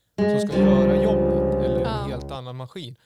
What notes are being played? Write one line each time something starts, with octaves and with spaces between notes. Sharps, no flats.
G#3
C#2 D3 F3 G3